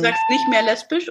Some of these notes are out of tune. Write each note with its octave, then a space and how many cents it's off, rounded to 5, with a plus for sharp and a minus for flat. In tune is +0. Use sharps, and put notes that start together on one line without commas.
A5 +20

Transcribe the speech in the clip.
sagst nicht mehr lesbisch